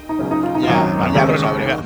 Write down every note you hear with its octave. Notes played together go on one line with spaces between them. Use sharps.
D#4
C#2 C#3 F#3 C#4
D#4
F4
D#4
F4
G#1 F#2 D#3 F#3 D#4
D#2 C#3 G#3
D#3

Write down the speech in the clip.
Ya, ya lo sabremos.